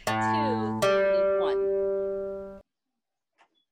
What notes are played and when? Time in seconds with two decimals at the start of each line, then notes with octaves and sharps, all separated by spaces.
0.07 A2
0.82 G3